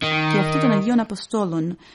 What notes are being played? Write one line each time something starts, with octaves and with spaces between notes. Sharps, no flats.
D#3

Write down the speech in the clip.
και αυτή των Αγίων Αποστόλων